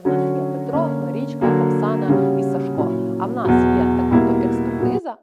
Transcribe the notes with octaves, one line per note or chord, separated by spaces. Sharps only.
D3 F#3 C#4 F#4
D3 A#3 C#4
D3 F#3 A#3
C#3 G3 C#4 F#4
A#2 F#3 C#4 E4
E2 B2 F#3
B2 G3 A#3 E4
A#2 F#3 B3 F#4